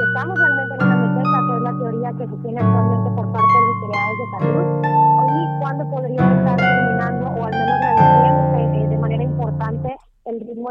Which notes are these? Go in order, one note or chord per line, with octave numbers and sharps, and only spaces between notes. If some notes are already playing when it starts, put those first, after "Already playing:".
Already playing: A#2 F#3 F#6
F#6
C#3 F#3 B3 D4 F6
D#6
A2 F#3 A3 C#4
C#6
C6
C6
D3 F3 A#3 D4
A5
G5
F2 C#3 F#3 B3 E4
F5 F#5
G5
G#5
A5
F2 D3 F3 G5